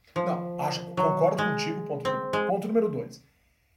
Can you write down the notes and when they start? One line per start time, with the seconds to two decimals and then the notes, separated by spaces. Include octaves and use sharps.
0.16 F3
0.97 F#3
1.38 G#3
2.05 C4
2.33 G#3